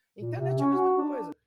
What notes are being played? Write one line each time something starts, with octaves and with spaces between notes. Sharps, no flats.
A#2
C3
C#4
F#4
D4